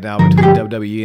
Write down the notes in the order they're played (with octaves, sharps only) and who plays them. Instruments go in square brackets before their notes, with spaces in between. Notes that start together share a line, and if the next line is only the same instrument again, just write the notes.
[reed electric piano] G2 D3 F3 [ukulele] A#4
[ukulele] G#4
G4